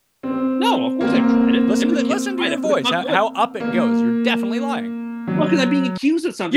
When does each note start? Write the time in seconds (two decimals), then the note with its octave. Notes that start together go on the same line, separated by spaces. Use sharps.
0.23 C4
1.01 A#3
1.07 C4
3.60 A#3
5.27 F#3